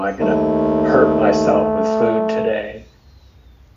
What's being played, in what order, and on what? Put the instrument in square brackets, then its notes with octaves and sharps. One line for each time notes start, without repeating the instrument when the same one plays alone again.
[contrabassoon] D#2 [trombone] A3